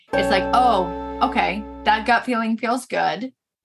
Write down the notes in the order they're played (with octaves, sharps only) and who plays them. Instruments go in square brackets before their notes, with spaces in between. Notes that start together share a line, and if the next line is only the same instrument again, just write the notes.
[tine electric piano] B1 C#4 G6 [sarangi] A4 [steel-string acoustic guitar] C#5 G5 A5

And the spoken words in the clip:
It's like, oh, okay, that gut feeling feels good.